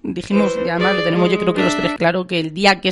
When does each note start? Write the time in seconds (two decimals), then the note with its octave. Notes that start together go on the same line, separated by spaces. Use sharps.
0.31 E3 C5
0.77 G#4 D5
1.13 G#3
1.55 D4 E5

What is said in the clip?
Dijimos, y además lo tenemos yo creo que los tres claro, que el día que